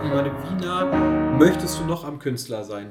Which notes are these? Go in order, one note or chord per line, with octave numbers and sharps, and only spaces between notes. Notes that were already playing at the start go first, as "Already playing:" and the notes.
Already playing: G#1 F#2
C#4
C#4
D#2 D#3 F#3 D#4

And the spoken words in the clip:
Mhm. Ich meine, wie nah möchtest du noch am Künstler sein?